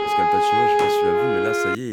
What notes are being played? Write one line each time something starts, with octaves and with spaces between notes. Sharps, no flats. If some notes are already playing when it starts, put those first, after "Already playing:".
Already playing: G#4
F4